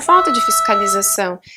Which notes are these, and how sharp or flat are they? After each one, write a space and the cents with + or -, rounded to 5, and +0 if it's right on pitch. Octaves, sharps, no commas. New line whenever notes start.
E5 -5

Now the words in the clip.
falta de fiscalização.